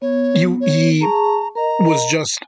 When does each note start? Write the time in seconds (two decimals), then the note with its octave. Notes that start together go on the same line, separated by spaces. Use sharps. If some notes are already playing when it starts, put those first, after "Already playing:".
0.02 B3 C#5
0.61 C#5
1.01 G#4 A5 A#5 C#6
1.55 A#4 D#5 A#5